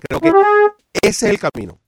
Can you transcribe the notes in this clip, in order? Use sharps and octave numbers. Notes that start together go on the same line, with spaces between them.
E4
G4
G#4